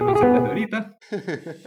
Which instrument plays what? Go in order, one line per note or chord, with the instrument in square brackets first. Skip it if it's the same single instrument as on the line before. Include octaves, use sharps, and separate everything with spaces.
[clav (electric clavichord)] G#4
G4
G#4
B3